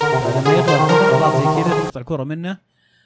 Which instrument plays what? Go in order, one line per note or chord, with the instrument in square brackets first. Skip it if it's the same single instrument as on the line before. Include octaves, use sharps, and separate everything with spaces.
[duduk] D3 [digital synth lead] A#4
[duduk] C3
A#2
C3
[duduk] D3 [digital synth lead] G#4
[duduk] C3
[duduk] D3 [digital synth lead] C5
[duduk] D#3
[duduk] F3 [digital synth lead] A#4
[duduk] G3
C3
D#3
C3
D#3
D3
F3
[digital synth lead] G#4